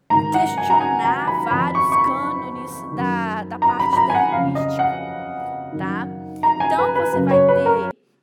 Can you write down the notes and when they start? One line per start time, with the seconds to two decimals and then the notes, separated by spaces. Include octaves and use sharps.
0.10 G#2 D#3 A#5
0.34 F#5
0.58 G#5
0.70 A#5
0.81 G#5
1.05 A#5
1.28 B5
1.51 F2 D#3 B5
1.75 C#6
1.92 C#6
1.98 B5
2.92 F#2 D#3
3.62 A#5
3.80 B5
3.93 B5
3.97 A#5
4.10 G#5
4.15 F#5
4.32 F2 C#3 F5
4.55 D#5
4.79 F#5
5.73 F#2 D#3
6.43 A#5
6.60 G#5
6.78 B4
6.95 B4
7.13 F#2 C#3 B4
7.31 C#5
7.48 B4
7.66 A#4